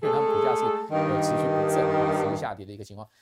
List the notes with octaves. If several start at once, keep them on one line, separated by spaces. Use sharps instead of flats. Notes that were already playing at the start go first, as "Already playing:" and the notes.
G#3 A3 G#4 A4
G2 D#3